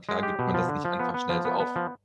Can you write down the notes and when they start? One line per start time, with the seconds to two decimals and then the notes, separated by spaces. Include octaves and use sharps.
0.09 G#3
0.23 G4
0.39 B2
0.54 F3
0.69 D3
0.85 F3
1.00 B3
1.14 B3
1.30 F3
1.45 B3
1.60 B3
1.76 F3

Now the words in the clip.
Klar gibt man das nicht einfach schnell so auf.